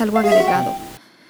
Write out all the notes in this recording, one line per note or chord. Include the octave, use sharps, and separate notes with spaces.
F5
G#4
E5
F#4
G5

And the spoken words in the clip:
algo agregado. Sí.